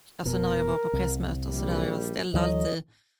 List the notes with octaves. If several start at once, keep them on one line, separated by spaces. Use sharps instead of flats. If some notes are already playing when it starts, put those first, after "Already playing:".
F1 B2 A#4
C2
A#1 G3
D2 E3 F#3 A4 C#5 D#5